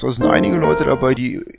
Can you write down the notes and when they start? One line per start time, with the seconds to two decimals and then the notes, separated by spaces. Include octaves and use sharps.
0.21 D#2 D#3 A3 C5
0.64 A#4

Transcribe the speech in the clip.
Da sind einige Leute dabei, die